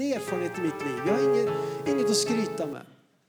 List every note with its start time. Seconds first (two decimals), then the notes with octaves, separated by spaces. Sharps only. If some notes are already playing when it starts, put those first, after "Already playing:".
Already playing: A#2
0.16 G#4
0.27 A#2 G4
0.54 A4
0.67 G3
0.80 A4
0.97 G4
1.06 C#3 G#4
1.47 E3 A3
1.86 C#3 G#4
2.26 E3 A3 A4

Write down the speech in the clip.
erfarenhet i mitt liv. Jag har inget, inget att skryta med.